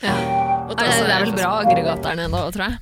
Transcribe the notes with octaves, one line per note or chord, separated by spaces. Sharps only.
E2 B2 G3 A#3 C#4 G5
E2 B2 G3 A#3 C#4
E2 B2 G3 A#3 C#4 F5
E5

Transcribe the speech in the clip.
Ja. Det er, det vel bra aggregat der nede òg, tror jeg.